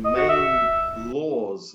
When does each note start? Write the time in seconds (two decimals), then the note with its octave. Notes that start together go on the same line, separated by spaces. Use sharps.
0.05 D#5
0.17 F#4
0.29 E5